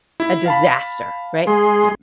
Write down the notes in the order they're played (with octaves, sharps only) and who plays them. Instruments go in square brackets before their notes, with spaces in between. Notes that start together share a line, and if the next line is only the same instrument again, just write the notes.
[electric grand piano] E4
F5 A5 B5
[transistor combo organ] G#3 G#4 C6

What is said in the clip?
a disaster, right? Yeah.